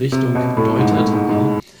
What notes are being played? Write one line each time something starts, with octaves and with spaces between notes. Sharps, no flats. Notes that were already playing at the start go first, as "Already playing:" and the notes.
C3
B2
A2
G#2
G#2
A2
G#2
G#2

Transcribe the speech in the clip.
Richtung deutet, ja,